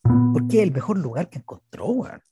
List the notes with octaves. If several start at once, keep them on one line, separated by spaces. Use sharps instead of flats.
A#2 B3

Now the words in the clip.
porque es el mejor lugar que encontró, weón.